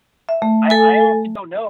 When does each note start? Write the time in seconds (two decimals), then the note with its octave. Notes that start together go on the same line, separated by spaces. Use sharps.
0.29 E5
0.42 A3
0.70 A4 G#5